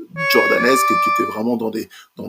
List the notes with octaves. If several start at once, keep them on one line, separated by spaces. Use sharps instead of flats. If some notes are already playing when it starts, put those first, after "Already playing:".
C#5
D5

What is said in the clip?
jordanesque qui était vraiment dans,